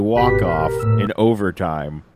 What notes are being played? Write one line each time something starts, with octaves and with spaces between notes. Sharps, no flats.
G#1 B2 G4 B4 B6
A#4
A2 E6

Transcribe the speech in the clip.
walk off in overtime.